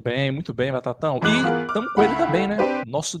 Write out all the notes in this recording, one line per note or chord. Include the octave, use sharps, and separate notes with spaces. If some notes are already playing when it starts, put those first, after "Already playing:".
F#2 E3 G#3 D6 F#6 F#7
E3 B3 F4 G#4 A#4
D6 F6
C#2 A3 E4 F#5 B5
C4 D4 G4 B4 C5